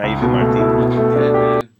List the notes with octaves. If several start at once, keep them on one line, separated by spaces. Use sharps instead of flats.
C#2
B2
A3
E4
B2
A3
D4
G4